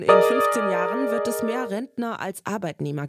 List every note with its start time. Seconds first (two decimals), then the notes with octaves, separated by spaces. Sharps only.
0.08 G#4 A#4 D5 D#5 D#6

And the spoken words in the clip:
in 15 Jahren wird es mehr Rentner als Arbeitnehmer